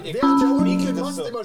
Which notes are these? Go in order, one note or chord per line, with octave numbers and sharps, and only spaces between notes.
C#4 B5 E6
C#4
F#3